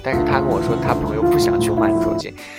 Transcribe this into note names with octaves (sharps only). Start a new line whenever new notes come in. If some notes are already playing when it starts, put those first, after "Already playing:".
D2 F4
D2
E3
C#3
D2
D2
F3 F4
A2
A2
A2 E4
F3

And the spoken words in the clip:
但是他跟我说他朋友不想去换一个手机，